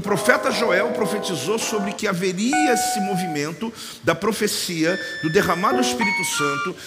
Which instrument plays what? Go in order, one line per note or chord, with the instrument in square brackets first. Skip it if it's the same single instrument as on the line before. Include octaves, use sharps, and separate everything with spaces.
[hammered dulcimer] C3 D#3 G#3 A3
D#3 E3 A#3 B3
G3 C6
B4
F3 A#3 C#4 D4
F4
[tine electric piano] F#5
[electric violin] A6
[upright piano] B3 F#4
[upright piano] A#5 [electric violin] C#7
[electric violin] D6 F6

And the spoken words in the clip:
profeta Joel profetizou sobre que haveria esse movimento da profecia, do derramado do Espírito Santo,